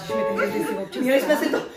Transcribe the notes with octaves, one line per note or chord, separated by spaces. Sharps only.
A4 C#5
F4
A4